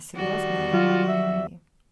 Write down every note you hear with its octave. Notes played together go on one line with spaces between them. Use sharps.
D#3 G3 F#4
F#3 F4
E5